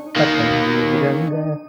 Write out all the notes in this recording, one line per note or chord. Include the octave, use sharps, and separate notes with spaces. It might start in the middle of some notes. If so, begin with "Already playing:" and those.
D#3 A#3